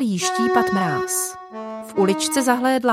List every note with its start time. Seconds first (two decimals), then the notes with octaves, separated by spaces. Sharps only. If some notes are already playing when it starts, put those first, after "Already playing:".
0.21 F#4
1.52 A3
1.95 D#4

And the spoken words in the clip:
jí štípat mráz. V uličce zahlédla